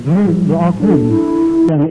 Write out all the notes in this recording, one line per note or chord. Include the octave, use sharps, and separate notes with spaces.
A2 F3 G3
D4 A4
E4